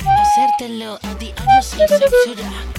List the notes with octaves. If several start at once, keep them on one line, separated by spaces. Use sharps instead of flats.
G5
G#5
G5
D#5
D5
C#5
B4